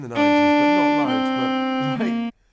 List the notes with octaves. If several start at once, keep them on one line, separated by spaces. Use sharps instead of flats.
D4
C4
A#3